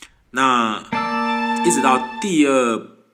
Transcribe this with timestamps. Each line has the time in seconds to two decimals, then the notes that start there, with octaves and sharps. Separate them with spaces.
0.93 A#3 D5 A5 E6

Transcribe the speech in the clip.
那一直到第二